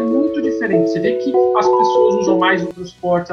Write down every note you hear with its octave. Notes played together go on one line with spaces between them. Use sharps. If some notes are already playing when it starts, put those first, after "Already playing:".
Already playing: E4 A4 C#5 C#6
E4 A4 C#5
E4 A4 C#5
E4 A4 C#5 E5
F#4 B4
F#4 B4 F#5
F#4 B4 A5
B5
A5
F#4 B4
E4 A4 C#5